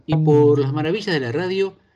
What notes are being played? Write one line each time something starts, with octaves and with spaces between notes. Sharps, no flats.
D#3
C3
B2
C3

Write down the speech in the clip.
Y por las maravillas de la radio,